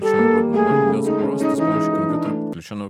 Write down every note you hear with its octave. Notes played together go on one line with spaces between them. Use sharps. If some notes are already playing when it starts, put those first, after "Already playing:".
G3 A4
A#3
G3
A3 G#4
C#3
A3
G#3 D#4
C#4
C#4 D#4
E3 D#4
G#3
E3
D4
A3